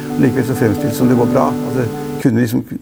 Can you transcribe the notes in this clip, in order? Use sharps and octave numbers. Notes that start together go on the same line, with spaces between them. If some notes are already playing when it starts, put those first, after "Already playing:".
Already playing: B2 D3
B3
G#3
B3
D4
B2
D4
B3
G#3
B3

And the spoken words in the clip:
og Likevel så fremstilles det som det går bra. Altså, det kunne, liksom,